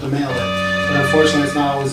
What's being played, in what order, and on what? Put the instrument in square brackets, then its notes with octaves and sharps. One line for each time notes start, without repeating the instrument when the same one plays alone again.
[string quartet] F#2 D5 D#6